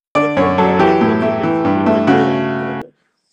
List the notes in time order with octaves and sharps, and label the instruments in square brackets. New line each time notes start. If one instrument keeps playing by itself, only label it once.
[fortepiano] D3 D5
F#2 C#5
F#3 A4
E3 G4
A2
A3
E3
G2
A3
C#3 F#4